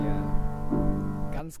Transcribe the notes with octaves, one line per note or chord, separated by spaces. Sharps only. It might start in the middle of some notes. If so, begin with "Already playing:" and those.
Already playing: G2 D3 A3
G2 D3 A3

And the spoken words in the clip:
äh, ganz,